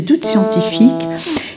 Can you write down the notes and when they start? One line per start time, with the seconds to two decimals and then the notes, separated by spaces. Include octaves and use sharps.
0.24 A3
0.71 E3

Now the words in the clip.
doutes scientifiques,